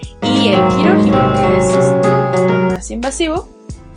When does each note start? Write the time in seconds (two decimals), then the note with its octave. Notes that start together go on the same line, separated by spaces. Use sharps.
0.22 G#2 A#3
0.53 F#3 C4
0.83 G#2 G#3
1.09 C3 C4 C#4
1.34 C4
1.43 F#3 C#4
1.73 C3 C#4
2.03 C3 G#4
2.33 F#3
2.49 A#4